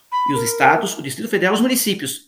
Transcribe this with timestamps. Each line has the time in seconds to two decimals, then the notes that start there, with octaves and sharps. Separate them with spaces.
0.12 B5
0.35 A#4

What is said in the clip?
e os estados, o Distrito Federal e os municípios.